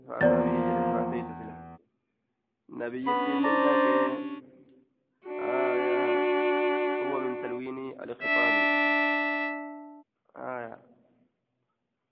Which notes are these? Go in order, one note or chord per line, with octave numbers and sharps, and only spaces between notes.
E2 F3 A#3 C5 D5 A6
B3 C#4 D4 B5
C5 D5 A5 A#5
D4 F#4
D4 E5